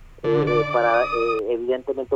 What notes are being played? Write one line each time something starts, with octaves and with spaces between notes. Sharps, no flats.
D3
D5
D5
D#6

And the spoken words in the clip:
eh, eh, para evidentemente